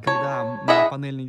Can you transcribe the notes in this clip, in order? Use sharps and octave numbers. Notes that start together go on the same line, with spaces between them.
C#5 A5
E4 G#4 D#5 E5 F#5